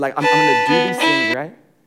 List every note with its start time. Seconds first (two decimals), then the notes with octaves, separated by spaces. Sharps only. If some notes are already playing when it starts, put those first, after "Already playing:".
0.21 B4 A5
0.68 B3
0.99 E4